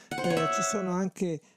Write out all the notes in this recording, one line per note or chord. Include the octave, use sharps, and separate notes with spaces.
F#5
C5
F#5
C#5
E5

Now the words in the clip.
Eh, ci sono anche